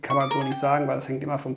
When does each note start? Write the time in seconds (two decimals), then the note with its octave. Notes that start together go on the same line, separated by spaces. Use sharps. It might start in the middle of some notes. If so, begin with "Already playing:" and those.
0.10 C#6
0.20 D6
0.31 A#4
0.41 G#5
0.52 G5